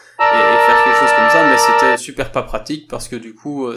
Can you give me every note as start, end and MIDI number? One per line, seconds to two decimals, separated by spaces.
0.20 1.94 70
0.20 1.94 74
0.20 1.94 81
0.20 1.94 82
0.20 1.94 88